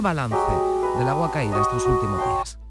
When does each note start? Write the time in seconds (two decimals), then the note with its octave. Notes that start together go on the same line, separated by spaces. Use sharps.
0.31 F#3 G#3 G4 D#5
0.83 B4 A#5
0.96 A5
1.52 F#4 D#5
1.85 F#4
2.18 C#5 G5 A5 C6